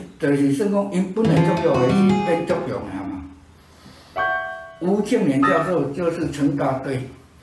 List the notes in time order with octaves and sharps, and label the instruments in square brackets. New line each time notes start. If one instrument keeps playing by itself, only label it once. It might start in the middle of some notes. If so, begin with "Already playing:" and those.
[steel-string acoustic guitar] E3
F3
A3
F#4
G3
G#4
D2
[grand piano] E5 F#5 C#6 G6
D#6 E6 A6 A#6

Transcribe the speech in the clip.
就是算讲因本来作用的是变作用了嘛。吴庆年教授就是陈大队，